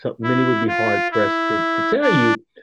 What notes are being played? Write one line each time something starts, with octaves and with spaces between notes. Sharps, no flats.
E4
F4
E4
D4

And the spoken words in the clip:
many would be hard pressed to, to tell you.